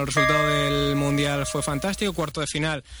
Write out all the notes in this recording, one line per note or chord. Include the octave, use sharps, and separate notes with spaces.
D#5 D6 G#6 C7